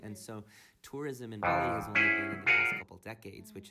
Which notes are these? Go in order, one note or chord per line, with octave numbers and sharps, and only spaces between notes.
F2 E3 F3
C#4 E4 G#4 C5 F#5
F4 F#4 G#4 A#4 C#5 F#5